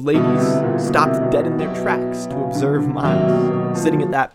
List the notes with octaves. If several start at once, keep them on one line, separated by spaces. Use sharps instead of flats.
B2 D3 G3 B3 E4 A4
C3
A#2
B2
C3
B2
B2
F#3 B3 E4 G4
C#3
D3
D3
C3 D#3 F#3 A#3
C3
B2
B2
F3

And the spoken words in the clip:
ladies stopped dead in their tracks to observe Miles, sitting at that